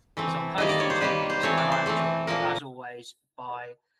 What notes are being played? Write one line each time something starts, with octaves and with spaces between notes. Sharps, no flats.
E3 A3 C4
D#3 G3 A#3 D#5
D5
C#5
C5
D#3 G3 A#3 B4
C5
E3 A3 C4 C#5
D5
C5
E3 A3 C4
A#2 F3 A#3 A#4